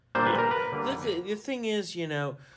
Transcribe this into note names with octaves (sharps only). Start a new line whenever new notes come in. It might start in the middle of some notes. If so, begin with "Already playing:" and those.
A#2 G3 A#3 D4 C5
B4
A#4
B4
D3 G3 A#3